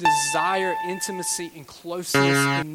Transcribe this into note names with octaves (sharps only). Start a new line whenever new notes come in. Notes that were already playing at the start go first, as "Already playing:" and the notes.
A5
C#3